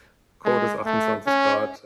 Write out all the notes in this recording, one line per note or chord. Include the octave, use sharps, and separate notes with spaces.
G#3
A3
C#4